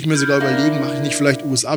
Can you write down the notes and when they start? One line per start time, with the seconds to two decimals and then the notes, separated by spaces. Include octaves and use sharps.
0.13 E4 F6 G6 G#6
0.40 A#3 D4 E5